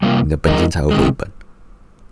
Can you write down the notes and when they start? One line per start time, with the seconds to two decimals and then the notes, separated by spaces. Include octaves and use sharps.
0.02 C3 G3 A#3 F4
0.47 F3 G#3 D#4 A#4
0.91 C3 D#3 G#3